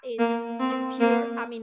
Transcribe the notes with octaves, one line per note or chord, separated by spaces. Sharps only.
A#3
C4
A#3